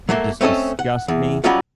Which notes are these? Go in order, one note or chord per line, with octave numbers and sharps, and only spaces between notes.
F#3 A3 A#3
A3 C4 C#4 A4 D#5
F#5
E2
F#3 G3 C#4 D#4 F4 F#4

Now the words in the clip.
It just disgusts me.